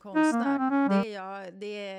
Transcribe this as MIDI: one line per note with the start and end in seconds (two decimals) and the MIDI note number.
0.15 0.27 63
0.32 0.40 58
0.44 0.54 61
0.58 0.70 60
0.70 0.86 61
0.88 1.00 55